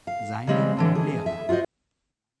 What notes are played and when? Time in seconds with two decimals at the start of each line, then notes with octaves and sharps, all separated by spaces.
0.07 F5
0.47 C#3 G3 G#3 A#3 C4
0.77 A2 D3 E3
0.95 G#4
1.26 E5
1.49 F4 F#4 G#4 C5 D#5